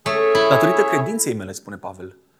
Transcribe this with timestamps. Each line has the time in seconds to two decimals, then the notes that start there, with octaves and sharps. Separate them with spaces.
0.06 A3 C#4 G#4 C#5 E5
0.35 E4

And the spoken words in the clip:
datorită credinței mele, spune Pavel,